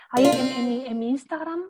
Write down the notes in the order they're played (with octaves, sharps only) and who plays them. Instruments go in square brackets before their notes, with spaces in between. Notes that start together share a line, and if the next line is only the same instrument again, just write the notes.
[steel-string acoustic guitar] G3
F4
C4